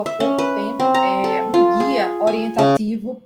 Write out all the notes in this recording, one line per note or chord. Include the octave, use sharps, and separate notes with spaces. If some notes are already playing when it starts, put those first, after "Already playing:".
E5
C#4
B4
C4
A#5
A4
F4
G#4
G#5
C#3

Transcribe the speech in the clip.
há pouco tempo é, um guia orientativo